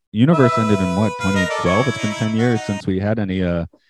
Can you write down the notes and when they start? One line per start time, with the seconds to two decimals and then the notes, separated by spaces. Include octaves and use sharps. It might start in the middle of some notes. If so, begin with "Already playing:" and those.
0.32 B4 E5
1.20 B4 F5
1.36 A#4 D#5
1.50 A4 D5
1.65 E4 C#5
1.98 D#4
2.10 E4
2.39 F#4
2.54 D#4